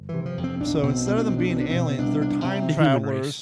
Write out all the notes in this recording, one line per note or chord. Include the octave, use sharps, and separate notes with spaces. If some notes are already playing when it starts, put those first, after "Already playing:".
Already playing: G1
C3 E3
F3
F2
C4
B1 D4
B2 C4
B2 C4
D4
B1 C4
D4
B1 C4
D4
B2 C4
C2 D4
C3 D4
C3 C4
C4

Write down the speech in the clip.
so instead of them being aliens, they're time The human race travelers.